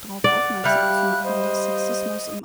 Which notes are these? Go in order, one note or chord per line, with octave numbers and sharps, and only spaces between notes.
D5 F#5
G3 E4 G4 F5 F#6
C5 D#5